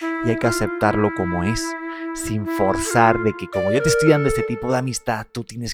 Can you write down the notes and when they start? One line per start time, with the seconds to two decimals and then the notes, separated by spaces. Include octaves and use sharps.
0.01 E4
0.42 F4
0.82 E4
2.46 E4
2.86 A4
2.90 F4
3.53 D5
3.80 A#4
4.07 A4